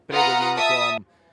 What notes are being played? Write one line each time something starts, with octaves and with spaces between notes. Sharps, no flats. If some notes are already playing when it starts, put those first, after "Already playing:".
F4 B4 F#5 A#5 D#6 F6
E5 A5 D#6